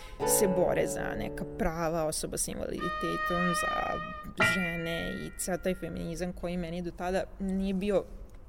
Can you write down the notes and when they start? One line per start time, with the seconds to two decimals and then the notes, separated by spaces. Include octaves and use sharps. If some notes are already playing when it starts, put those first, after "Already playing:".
0.20 D2 D3 C#4 A4 B4
2.79 D#5
4.40 F6 A#6 B6 D7 F7